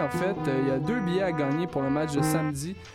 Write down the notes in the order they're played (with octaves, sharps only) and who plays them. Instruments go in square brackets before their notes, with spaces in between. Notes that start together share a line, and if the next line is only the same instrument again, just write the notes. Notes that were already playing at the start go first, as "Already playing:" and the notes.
Already playing: [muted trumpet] B3
[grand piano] F3
[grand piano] D#3 [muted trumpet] B3
[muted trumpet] B3
B3
B3
[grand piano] D#3 [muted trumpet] C4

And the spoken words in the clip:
En fait, euh, il y a deux billets à gagner pour le match de samedi